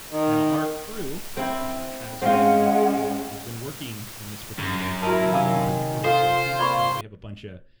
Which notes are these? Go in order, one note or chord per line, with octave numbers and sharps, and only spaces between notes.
D#3
C4 E4
G#3 C4 C#4 F4 F#5
G1 F#2
E4 F#4 A#4 A5
C3 D#3 F5 G#5 A5 E6
F4 A4 C5 F5
A#3 C4 F4 D5 B5 C#6